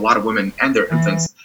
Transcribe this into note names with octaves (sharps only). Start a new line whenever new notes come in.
E3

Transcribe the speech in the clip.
lot of women and their infants.